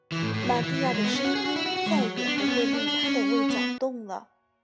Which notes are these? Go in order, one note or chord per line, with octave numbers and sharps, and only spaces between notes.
E3
A2
A2
F#3
E3
E3
E3
F#3
G#3
B3
C#4
F#4
G#4
F#4
E4
F#4
F#4
G#3
F#3
B3
D4
C#4
B3
C#4
D4
D4
C#4
B3